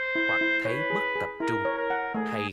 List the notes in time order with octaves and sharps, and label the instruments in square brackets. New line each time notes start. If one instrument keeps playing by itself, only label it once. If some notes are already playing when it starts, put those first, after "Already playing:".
Already playing: [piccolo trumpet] C5
[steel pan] E4
E4
[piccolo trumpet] B4 [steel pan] C#5
[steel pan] G#4
G#4
[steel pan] E4 [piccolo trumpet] A#4
[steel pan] C#5
[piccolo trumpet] A#4
[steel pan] F#5
[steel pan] A3 [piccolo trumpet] G#4